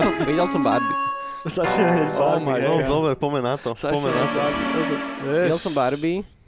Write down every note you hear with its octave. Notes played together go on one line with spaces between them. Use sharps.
E4 G#4
C#4
C#5
B2 F#3 G3 F4
G3 A#3 C#4 D4 E4 D5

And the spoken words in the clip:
som, videl som Barbie. Začneme hneď Oh Barbie. my hej, No hej. dobre, poďme na to. Začneme Poďme na to. Barbie. OK. Videl som Barbie